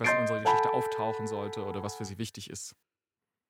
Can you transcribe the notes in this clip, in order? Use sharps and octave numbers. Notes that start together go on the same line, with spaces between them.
D#5 C6 G6 A6 C7 D7
A4 F#5 G#5 A5 B5